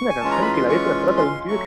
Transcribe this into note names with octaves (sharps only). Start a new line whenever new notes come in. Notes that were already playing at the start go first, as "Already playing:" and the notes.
Already playing: C#6
G#5
E3 G#3 C#4 F4 A5
A#5
B5
C6
C#6
C6
F#3 A3 C#6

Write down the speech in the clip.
una canción que la letra trata de un pibe que